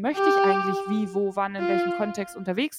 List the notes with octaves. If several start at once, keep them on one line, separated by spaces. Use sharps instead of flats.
G4
F4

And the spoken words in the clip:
möchte ich eigentlich wie, wo, wann, in welchem Kontext unterwegs